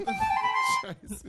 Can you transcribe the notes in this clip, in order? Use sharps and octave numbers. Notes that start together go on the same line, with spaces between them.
G5
A5
G5
C6
B5
C6